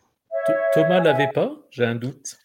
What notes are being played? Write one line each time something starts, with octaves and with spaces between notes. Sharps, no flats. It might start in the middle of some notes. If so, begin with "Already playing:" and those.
C#5 E5
E5 G#5